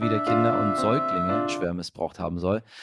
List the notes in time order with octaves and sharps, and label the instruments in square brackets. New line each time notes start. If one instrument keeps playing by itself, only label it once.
[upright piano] D4 [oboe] E5
[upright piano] D4 F4
D4
C4
D4 F4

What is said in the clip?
wieder Kinder und Säuglinge schwer missbraucht haben soll,